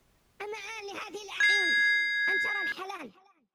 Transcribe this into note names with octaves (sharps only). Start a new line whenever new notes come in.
G#6 C7